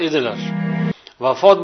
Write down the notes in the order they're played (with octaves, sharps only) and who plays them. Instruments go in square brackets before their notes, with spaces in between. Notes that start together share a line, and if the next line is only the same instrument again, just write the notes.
[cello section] E3 G3 A#3